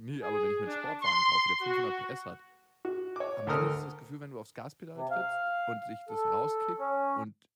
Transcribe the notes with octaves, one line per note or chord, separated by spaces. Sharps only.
G#4
D4
C6
F#4
F#4
C#5 D6
D2 A4 A#4 D#6 F6
C3
F5
A4
C#4